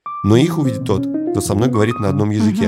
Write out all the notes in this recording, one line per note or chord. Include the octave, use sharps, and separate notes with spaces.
D6
E3
C4
B2
C#4
D#4
F4
F2
B3
C#6
D#6
C#3